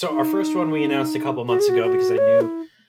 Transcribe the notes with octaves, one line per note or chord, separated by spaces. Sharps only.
D#4
F#4
G#4
F#4
F#4
C#5
E4